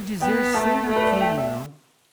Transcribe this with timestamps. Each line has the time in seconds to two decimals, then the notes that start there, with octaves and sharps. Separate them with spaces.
0.22 B3 G5
0.54 A3 A5
0.87 A3 A4
0.96 B4
1.04 D5
1.13 E5
1.21 G5
1.38 E5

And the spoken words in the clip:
dizer ser aquilo, não.